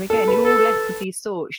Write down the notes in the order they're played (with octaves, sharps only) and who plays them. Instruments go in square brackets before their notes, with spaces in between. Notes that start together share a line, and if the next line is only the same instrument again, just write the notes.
[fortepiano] A4
B4
[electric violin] A4